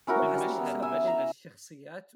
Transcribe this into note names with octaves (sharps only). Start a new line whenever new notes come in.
C#4 E4 F#4 A#4
G3
B3
E5 G#5
A#5